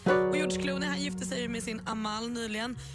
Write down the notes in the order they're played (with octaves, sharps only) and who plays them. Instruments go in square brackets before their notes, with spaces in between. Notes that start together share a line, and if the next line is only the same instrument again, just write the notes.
[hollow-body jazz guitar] F#3 G#4 B4 C#5 D5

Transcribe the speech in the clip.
Och George Clooney han gifte sig med sin Amal nyligen.